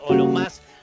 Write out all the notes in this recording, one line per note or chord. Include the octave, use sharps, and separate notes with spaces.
C#3 G3 A#3 F#4